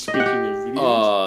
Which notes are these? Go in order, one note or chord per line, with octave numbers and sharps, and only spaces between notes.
D#5
G4
F#5
G4